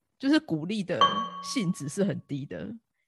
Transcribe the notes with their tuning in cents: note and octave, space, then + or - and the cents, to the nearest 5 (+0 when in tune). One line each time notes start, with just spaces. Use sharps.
C#6 +10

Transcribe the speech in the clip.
就是鼓励的性质是很低的。